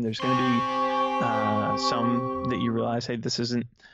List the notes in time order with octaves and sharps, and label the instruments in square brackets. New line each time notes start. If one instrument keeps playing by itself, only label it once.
[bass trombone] C4 [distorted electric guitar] G4 C6 [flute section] C5 G5 G#5 [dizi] C#6